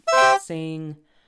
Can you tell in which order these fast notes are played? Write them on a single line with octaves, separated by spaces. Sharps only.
E5 C5 G5 G4